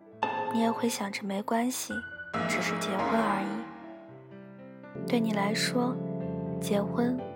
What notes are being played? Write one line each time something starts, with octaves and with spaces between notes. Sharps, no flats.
A#2 C4 G#4 C5 A5
F#6
A#1 G#2 A#3 E5 E6
D#2 E3 C#4 A#4 F5 C6
C#3 F3 G3 A3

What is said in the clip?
你也会想着没关系，只是结婚而已。对你来说，结婚